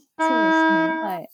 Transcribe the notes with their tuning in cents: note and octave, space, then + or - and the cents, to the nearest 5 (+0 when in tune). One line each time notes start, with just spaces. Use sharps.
E4 -45